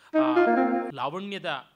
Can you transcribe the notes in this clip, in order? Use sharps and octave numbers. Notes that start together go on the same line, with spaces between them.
D#4
F4
A#3
C4